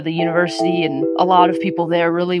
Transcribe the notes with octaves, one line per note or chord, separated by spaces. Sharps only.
E4 A4 E5 G5
E4 A4 E5 G5
E4 G4 B4
E4 G4 B4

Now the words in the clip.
the university and a lot of people there really